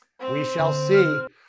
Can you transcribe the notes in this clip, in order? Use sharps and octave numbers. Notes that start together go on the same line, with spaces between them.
C4
D3
F6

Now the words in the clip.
We shall see.